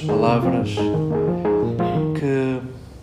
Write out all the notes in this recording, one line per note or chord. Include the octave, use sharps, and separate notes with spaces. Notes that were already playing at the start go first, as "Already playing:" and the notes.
Already playing: D#3
G#3 D#4 G#4
C3
F3 C4 F4
G#2
G#3 D#4 G#4
D#3
A#3 D#4 G#4
F3
G#3 D#4 G#4
A#2
F3 G#3 F4
D#3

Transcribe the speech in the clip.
palavras, que